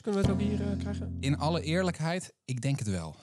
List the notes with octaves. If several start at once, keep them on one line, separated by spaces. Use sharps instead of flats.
F2 C3 G3 A#3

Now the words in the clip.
Kunnen we het ook hier eh, krijgen? In alle eerlijkheid, ik denk het wel.